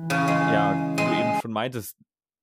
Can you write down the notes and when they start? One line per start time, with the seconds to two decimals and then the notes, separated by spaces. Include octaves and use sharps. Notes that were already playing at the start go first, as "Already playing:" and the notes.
Already playing: E3
0.10 C#3
0.28 G#3
0.98 G#3